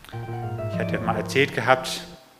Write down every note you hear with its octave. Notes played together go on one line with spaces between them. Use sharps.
A#2 G5
G5
A#2
F#5
G#2 F5
G#2 E5
F3 D#5
E2 D5
C#5
F3 C5
A#4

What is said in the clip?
Ich hatte mal erzählt gehabt,